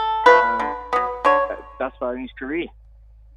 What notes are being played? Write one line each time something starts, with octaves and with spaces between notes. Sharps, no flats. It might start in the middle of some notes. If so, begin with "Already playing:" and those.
Already playing: A4
F3 A3 B4
D3
F#3 B3
D3 C#5